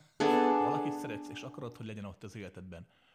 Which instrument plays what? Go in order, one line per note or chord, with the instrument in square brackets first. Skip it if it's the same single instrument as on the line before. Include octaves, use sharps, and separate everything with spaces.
[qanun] B3 D4 G#4 A4